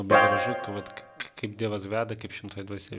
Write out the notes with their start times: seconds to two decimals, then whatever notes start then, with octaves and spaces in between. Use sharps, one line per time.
0.11 C5 C#5 D#5 F5 G5